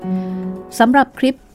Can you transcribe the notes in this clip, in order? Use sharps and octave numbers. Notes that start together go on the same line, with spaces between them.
F#3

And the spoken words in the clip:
สำหรับคลิป